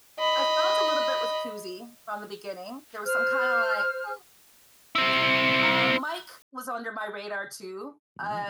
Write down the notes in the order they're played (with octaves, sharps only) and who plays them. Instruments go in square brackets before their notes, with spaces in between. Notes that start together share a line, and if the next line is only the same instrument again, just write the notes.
[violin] D#5 B5
[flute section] C5 F6
[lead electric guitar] C4 E4